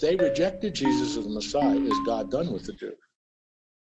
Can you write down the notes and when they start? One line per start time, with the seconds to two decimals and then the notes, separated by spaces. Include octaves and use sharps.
0.19 C#5
0.85 D4
1.62 C#4
1.91 C6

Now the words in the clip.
they rejected Jesus as the Messiah, is God done with the Jews?